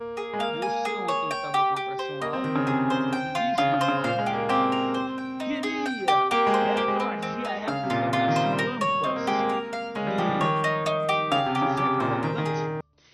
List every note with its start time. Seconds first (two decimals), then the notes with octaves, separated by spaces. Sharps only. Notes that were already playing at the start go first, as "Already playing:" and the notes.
Already playing: A#3
0.17 G#4
0.33 G#3
0.39 A#3 F5
0.62 G#5
0.85 G#4
1.08 C#5
1.31 G5
1.54 G4
1.76 G4
1.99 C5
2.21 A#3 D#5
2.33 C4
2.44 D#3 G5
2.56 C#3
2.67 C3 G#4
2.90 C5
3.13 G5
3.35 F4
3.58 C#3 F4
3.74 C#3
3.81 C5
3.88 C#3
4.04 A#2 F5
4.19 G#3
4.26 G4
4.34 A#3
4.49 C4 G4
4.72 A#4
4.94 C5
5.18 G5
5.40 D#4
5.63 G#4
5.86 G5
6.08 G4
6.31 A#3 G4
6.47 G#3
6.54 C5
6.62 A#3
6.76 A#3 G4
6.88 G#3
7.00 C4
7.22 C4
7.45 D#4
7.68 C#3 F5
7.83 C3
7.90 A#2 F4
8.13 C3 F4
8.28 D#3
8.36 C5
8.44 G3
8.59 A#4
8.81 C#5
9.04 C4 D#4
9.16 A#3
9.27 G#3 G4
9.40 A#3
9.49 A#4
9.73 F5
9.95 G#3 C#4
10.07 G3
10.18 F3 G4
10.25 G3
10.29 F3
10.41 D#3 C#5
10.64 D#4
10.86 D#4
11.09 G4
11.32 C#3 F5
11.46 C3
11.55 G4
11.62 C#3
11.77 C3 G4
12.00 A#2 C5
12.11 C3
12.23 D#3 G5
12.38 D#3
12.46 G#4